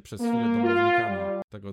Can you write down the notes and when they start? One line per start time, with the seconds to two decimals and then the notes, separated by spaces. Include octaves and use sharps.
0.20 A#3
0.63 F4
1.07 G3